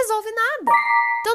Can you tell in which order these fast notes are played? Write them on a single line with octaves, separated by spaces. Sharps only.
A#5 D6 B6 C7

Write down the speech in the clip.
resolve nada. Então